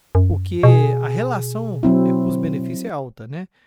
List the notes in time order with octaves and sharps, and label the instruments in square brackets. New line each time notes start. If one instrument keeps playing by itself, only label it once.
[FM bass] F#2
[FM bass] B2 [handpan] G#4
[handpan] F#3 C4 E4